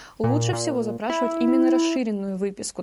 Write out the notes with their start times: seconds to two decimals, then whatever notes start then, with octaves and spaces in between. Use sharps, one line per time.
0.24 A#2
0.53 A#2
1.10 E4